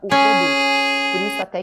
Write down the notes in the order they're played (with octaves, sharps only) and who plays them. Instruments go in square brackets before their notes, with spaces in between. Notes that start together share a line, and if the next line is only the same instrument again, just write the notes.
[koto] C#4 [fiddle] G#4